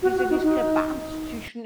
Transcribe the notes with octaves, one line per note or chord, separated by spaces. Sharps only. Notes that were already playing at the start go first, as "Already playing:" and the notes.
F#4
F#4
D#4
D#4